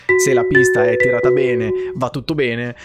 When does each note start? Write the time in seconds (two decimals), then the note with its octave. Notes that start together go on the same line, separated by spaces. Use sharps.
0.09 F#4 B6
0.32 F#4
0.55 F#4 A6
0.77 B4
1.00 B4 B6
1.23 F#4
1.46 F#4
1.69 F#4